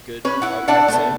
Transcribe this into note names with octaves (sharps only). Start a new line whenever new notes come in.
C#4 B4
E4 F#5
D4 D5 E5 F#5
A3 B3